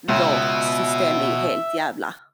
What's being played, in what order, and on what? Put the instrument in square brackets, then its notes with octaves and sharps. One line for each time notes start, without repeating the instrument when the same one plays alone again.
[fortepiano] C#2 [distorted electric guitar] B2 [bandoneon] E5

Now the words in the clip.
vårt system är ju helt jävla